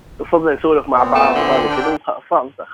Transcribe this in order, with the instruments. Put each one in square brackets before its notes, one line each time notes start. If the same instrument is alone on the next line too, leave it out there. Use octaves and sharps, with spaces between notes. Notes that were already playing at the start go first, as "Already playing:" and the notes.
[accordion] A#2 B3 C4
[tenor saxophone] A3
D3
[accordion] D4 G5